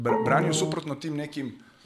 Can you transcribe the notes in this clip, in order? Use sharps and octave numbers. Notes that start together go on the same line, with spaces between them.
A3 A#5
D#3
D#3
D#3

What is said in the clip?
branio suprotno tim nekim